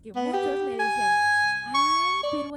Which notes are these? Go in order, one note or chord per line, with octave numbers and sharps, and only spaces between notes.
B3
G4
G#5
C#6
D5